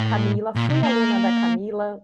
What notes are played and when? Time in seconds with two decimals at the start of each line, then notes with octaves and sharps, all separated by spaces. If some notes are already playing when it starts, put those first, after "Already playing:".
Already playing: A2
0.55 A#2
0.70 C3
0.83 A#3